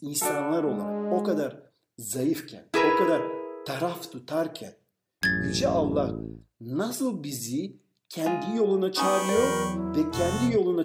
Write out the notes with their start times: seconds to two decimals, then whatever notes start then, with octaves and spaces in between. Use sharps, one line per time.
0.21 D4 F#4 A4
0.67 G#3
2.74 E4 G#4 A#4 B4
5.23 A1 F#2 G#6 A6
8.26 G#3 F4
8.97 B3 C#4 D#4 G5 B5 C#6 D#6
9.29 E2 F#3 A#4 D5
9.72 E4
10.13 F1 F2 C3 F#4 A4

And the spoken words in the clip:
insanlar olarak o kadar zayıfken, o kadar taraf tutarken Yüce Allah nasıl bizi kendi yoluna çağırıyor ve kendi yoluna